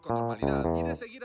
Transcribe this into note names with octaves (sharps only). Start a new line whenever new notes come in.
A#2
C#2
E2